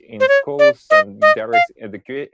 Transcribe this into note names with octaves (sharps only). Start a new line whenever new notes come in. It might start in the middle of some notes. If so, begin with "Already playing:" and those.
C5
C#5
D5
D#5
D#5
F5